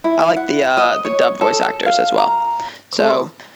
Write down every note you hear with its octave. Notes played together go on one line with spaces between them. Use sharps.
E4
F#5
D#5
C#5
A4
F5
A#5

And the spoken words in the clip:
I like the uh, the dub voice actors as well. So, Cool.